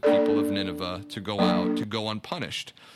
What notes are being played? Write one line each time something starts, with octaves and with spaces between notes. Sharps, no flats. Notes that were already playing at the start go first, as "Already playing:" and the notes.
A#3 D4 A4 D5
F#3 A#3 D4 A4